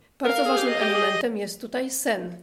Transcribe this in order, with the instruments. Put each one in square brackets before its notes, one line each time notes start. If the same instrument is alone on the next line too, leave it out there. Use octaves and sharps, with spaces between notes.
[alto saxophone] A#4 [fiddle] F5
[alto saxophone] A#4
G#4
G4
[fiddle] D#5
[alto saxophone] G4
G#4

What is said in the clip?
Bardzo ważnym elementem jest tutaj sen.